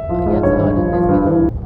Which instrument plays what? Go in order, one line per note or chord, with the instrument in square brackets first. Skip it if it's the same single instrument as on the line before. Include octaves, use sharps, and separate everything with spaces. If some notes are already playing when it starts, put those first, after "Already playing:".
Already playing: [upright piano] E5
F3
G#2
G2 C#5
G2
F3
F3
G2
E3